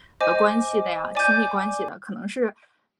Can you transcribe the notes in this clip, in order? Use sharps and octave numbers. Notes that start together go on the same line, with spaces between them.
C5 D#5 G#5 D6
D5 G#5 D6 G6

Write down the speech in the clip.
呃关系的呀，亲密关系的，可能是